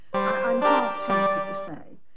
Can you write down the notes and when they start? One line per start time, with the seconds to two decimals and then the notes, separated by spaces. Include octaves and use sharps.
0.14 G3 C5
0.62 D4 G4 A#4 D5
1.09 G3 D5